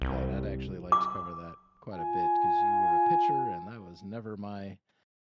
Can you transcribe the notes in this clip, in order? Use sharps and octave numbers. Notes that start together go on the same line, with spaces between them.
C2
D6
F4 G#5